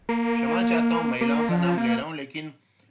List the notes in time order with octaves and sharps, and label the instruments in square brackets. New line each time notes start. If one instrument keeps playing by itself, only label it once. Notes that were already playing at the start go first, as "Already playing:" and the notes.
[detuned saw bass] A#3
A#3
F3
A#3